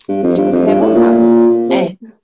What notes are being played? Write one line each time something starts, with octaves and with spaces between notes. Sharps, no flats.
G2
F2
G2
F2
G2
A2
A#2
C3